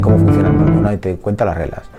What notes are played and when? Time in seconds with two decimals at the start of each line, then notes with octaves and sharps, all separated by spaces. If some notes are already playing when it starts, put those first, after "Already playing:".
Already playing: A1 G2
0.09 E3
0.28 D3
0.46 A1 G#2 D3
0.59 D#3
0.67 E3